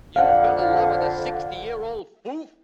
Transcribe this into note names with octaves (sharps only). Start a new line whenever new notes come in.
F2 D3 F5 F#5